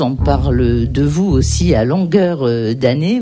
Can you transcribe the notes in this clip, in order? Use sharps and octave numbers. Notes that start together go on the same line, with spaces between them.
F#1 C#2 C#3
D1